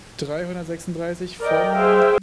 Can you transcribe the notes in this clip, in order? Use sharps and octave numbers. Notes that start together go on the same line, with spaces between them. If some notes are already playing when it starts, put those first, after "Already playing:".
A#4 D5 D#5 G5
G#4 C5 E5 F5 G5